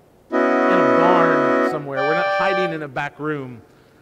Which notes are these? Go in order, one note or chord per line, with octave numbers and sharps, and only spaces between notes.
B3 C#4 E4 F#4 D#5
D5 G5